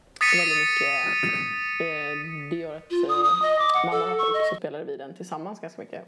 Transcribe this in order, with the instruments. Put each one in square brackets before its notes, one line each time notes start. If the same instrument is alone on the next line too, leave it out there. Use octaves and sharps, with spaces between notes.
[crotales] D#6 A6 B6 C#7 D#7
[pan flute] F4
D#6
D#6
D#5
D6
F#5
A4
C#6
D#5